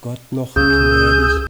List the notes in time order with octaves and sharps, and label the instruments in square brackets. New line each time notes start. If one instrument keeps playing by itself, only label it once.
[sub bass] C#2 [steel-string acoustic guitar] C#3 [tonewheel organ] G#4 D#6 E6 [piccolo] G6